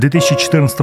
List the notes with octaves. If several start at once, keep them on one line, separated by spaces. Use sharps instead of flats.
F4 C#5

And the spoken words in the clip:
2014